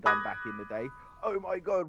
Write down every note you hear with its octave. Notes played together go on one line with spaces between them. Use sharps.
B5 D6 D#6 F#6 G#6 A#6